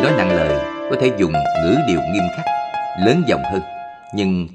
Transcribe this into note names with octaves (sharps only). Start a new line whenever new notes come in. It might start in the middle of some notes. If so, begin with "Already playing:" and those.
Already playing: D4 E4
C5
D5
D5
F5
F5
E5
F5
F5
F5
G#5
G#5
F5
G#5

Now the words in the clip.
nói nặng lời, có thể dùng ngữ điệu nghiêm khắc, lớn giọng hơn, nhưng